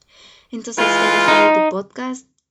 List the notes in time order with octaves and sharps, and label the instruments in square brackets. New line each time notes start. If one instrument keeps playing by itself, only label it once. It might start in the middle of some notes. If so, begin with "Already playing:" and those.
[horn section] E3 G#3 F4
[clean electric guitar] D#4